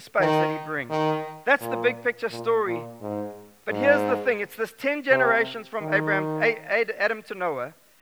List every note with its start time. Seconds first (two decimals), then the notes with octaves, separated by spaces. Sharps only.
0.20 D#3
0.90 D#3
1.61 A#2
2.31 A#2
2.66 A#2
3.01 G#2
3.71 G#2
5.11 C3
5.81 D#3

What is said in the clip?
space that he brings. That's the big picture story. But here's the thing it's this 10 generations from Abraham, Adam to Noah.